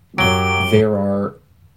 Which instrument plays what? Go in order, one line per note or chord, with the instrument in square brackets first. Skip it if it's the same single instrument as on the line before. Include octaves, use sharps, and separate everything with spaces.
[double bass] F#2 [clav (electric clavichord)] F#3 [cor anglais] G4 [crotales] D7 G7